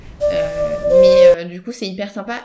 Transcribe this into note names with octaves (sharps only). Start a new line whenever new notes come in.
D5
C5